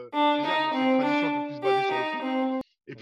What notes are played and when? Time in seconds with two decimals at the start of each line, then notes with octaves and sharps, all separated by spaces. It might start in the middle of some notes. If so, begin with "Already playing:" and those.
0.13 D4
0.43 D#4
0.72 C4
1.02 D4
1.62 G4
1.91 D#4
2.21 C4